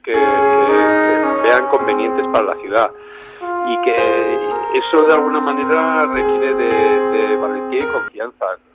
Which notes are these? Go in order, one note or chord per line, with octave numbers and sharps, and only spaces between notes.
C#4 G#4
G#4
G#4
D#4 A#4
C#4
C4 G#4
F4
G#4 C5
A#4
C4
A#4
C4 G#4
G#4
A#4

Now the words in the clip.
que, que se vean convenientes para la ciudad. Y que eso de alguna manera requiere de valentía y confianza.